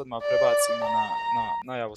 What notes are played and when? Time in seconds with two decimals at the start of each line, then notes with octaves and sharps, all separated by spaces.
0.22 D5
0.84 A#5
1.16 A#5